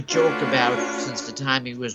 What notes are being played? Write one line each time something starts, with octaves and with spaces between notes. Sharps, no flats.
A3 C#4 D4 F4 F#4 B4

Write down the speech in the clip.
joke about since the time he was